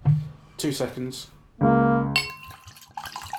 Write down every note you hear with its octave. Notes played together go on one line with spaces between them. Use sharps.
C#2 A#3